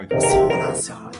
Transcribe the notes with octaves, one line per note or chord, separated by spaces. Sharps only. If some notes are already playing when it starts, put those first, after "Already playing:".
F2 C3 D#3 C4 A#4
A#4
G4
A#4